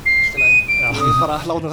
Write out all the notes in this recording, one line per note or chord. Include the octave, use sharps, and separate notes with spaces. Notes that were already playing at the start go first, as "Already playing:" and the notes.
C7
D#7
D7
D#6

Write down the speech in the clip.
allt í lagi. Ég er bara láta